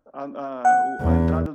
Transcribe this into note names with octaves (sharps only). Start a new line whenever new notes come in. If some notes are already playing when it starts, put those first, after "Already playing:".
F#5
E2